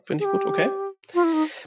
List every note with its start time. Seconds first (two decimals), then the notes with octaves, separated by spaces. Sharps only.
0.19 G#4
0.25 G4
1.14 F4
1.24 E4
1.33 D#4